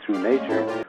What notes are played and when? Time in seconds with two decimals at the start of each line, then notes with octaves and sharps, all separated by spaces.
0.13 G4 D5 F5
0.30 G#3 A#3 C#4
0.49 A2 E4 G5 A5
0.67 A#2 F4 G4 A#4